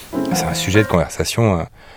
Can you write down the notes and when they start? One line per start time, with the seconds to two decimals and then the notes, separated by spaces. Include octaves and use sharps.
0.13 C#3 A3 C4 C#4 E4
0.31 E3 C5 F5 F#5
0.74 C5 C#5 C6 F6 G6 A#6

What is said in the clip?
c'est un sujet de conversation euh,